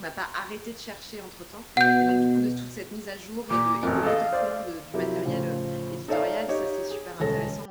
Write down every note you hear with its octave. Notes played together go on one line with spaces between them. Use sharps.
B2 F#5 G6
A#2 D6
A1 F2 A#4
A4 D#5 F5
C5 D5
C3 F3 F#3 E4 G4 A#4
A2 C#3 F3
D#4 A4 C#5 D5 E5 F5
D#4 G4 C#5 D#5
G#4
D#1 C#2 G#3 A4 C#5 A#6